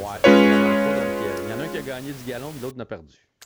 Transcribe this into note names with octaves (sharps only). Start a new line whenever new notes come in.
G#3 C#4 F4 B4 C#5